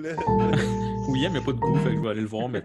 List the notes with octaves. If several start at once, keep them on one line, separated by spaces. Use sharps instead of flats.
A#5
B1 A#2 G3 A4 A5
G#1 G#2 D#3 G3 A#3 A#4 A#5